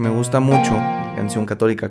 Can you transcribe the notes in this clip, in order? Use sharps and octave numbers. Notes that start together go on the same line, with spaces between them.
B2
F3 A#3 G5 G#5